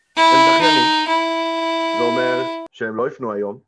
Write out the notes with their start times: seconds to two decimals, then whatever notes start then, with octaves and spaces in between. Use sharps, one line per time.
0.16 E4
0.61 D#4
1.08 E4